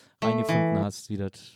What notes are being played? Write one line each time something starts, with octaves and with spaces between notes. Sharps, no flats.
A3
E3